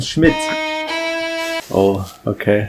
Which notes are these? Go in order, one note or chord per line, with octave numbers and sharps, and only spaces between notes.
D#4
E4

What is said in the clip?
Schmidt? oh, okay.